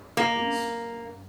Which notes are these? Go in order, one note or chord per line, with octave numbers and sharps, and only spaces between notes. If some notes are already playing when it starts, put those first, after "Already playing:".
A#3